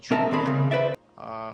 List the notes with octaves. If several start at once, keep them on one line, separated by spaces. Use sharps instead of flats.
B2 C4 A#4 E5 A5 A#5
D#2 A#2 C4 G#4 B5
C#3
B4 C5 D5 E5